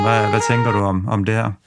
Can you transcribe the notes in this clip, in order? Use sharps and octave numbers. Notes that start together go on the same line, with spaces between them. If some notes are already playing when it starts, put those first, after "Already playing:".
Already playing: G#4
A#4